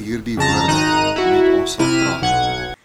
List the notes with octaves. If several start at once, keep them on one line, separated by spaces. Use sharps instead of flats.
F2 C#3 A5 A#5
G#1 D#3 D#4 A#5 F#6 D#7
E4 F#4
C3 E4 F6 D#7
B1 F#5 G#6